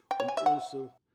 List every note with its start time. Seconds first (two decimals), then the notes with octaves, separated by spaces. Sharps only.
0.11 G5
0.20 C#5
0.28 G#5
0.37 E5
0.46 F#5